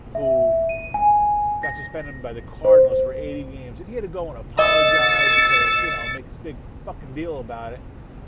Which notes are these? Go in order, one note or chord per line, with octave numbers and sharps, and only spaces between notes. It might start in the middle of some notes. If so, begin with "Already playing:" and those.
E5
D#7
G#5
A#6
C5
D#5 E6 A6 C#7